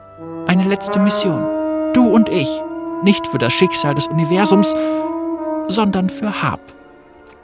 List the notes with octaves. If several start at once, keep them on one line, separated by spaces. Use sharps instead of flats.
E3
G3
G#3
D#4
D#4
E4
D#4
E4
D#4
C#4